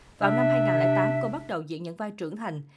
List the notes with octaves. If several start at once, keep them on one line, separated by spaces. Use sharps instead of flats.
C3 D4 E5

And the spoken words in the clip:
Vào năm 2008, cô bắt đầu diễn những vai trưởng thành.